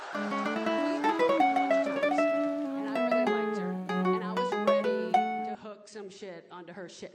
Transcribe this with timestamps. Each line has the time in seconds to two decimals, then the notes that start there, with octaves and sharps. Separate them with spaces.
0.15 G#3 D4
0.31 C#4
0.45 A3 D4
0.56 E4
0.66 E4
0.77 D4
1.04 A4
1.08 E4 G#4
1.19 B4
1.29 C#5
1.40 C#4 F#5
1.56 F#5
1.70 E5
1.86 D5
1.96 C#5
2.03 D4 D5
2.11 F#5
2.18 E5
2.33 D4
2.65 C#4
2.95 B3 E5
3.11 E5
3.27 A3 G#4
3.58 F#3
3.89 F#3 G#4
4.05 F#4
4.21 F#3
4.37 B4
4.52 G#3 G#4
4.67 C#5
4.83 A3 B4
5.14 A3 F#5